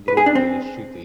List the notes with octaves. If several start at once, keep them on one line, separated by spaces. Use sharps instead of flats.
B4
G#4
D4
C4